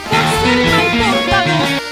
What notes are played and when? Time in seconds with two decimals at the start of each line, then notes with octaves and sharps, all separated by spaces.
0.13 D#2
0.31 A4
0.45 B3
0.63 E3
0.79 F4
0.93 A#3
1.12 C#5
1.28 F4
1.46 D#3
1.60 C#4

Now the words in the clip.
por ser mal portado,